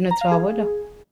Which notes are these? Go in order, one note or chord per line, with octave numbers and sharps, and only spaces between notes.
A#5
F5
G#4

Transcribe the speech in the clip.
nuestros abuelos.